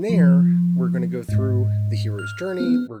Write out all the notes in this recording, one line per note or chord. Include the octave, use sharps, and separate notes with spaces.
F3
G#2
F6
B3